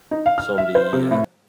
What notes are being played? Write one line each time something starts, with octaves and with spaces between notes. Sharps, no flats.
D#4
F5
F6
E5
C5
C3
A2